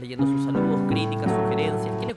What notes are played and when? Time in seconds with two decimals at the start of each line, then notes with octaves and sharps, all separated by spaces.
0.19 C#3
0.55 G3 B3
0.90 A2
1.26 F#3 A3